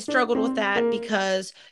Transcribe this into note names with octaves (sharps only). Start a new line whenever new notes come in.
D4
C4
A#3